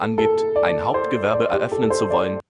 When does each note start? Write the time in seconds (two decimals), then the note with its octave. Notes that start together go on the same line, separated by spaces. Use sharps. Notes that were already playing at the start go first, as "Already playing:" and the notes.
Already playing: A4
0.18 A4
0.56 D5
0.94 C5
1.33 D5
1.52 G4
1.72 A4
1.83 A4
1.90 C5
2.10 D5